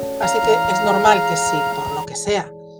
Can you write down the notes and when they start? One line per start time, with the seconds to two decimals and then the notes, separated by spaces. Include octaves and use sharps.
0.22 F5 A#5